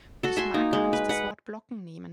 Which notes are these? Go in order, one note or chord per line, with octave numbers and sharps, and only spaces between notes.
F#4 A4
E5 G#5 C6
A#3 D#4
G#3
B4
B4 F#5